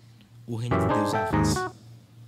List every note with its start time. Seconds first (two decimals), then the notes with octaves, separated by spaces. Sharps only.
0.71 F#2 E3 C#4 G4 E5
0.89 D4 D#4 G#4 C5
1.13 A4 E5 G5
1.33 D#2 G#2 G#4 A#5
1.56 F#4